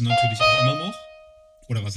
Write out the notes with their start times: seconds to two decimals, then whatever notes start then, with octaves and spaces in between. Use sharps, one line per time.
0.10 F5
0.41 D#5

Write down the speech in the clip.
natürlich auch immer noch. Oder was